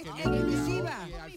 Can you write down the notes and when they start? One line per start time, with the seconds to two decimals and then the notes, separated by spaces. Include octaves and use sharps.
0.24 A#1 B2 A3 D4 F#4 F6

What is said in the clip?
exclusiva.